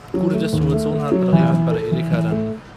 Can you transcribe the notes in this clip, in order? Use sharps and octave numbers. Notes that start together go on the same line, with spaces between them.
F#3
A3
D#2
A3
A3
F#3
E3
E3
A4
E3
E3
A3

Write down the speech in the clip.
Gute Distribution hat bei der Rewe Ja. und bei der Edeka, dann